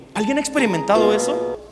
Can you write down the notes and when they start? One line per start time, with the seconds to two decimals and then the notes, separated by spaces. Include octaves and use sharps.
0.15 A5
0.58 G#4 A#5
0.95 B2 A#3 F4 D6